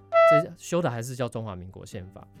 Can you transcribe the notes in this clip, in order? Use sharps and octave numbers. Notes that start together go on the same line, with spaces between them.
E5